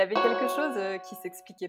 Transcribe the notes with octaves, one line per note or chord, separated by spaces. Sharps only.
F#4 C#5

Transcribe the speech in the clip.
avait quelque chose euh, qui s'expliquait